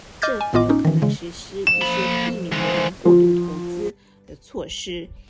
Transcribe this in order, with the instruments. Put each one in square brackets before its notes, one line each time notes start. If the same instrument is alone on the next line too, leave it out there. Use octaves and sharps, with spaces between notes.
[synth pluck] D#5 D6 F6 G6 A6
G#5
G#1 A2 B3 F4 D#5 D6
C#4 D#4
D#3 E3
C#3 G#3
[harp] F3 [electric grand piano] E7
[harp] A3 [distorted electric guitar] A#3 B5
[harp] D3 F3 C4 [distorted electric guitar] E3 G#3
[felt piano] F3